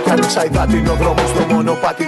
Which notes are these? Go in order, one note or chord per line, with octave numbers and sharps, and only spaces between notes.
F#3
B3
G#4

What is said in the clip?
Κι άνοιξα υδάτινο δρόμο στο μονοπάτι.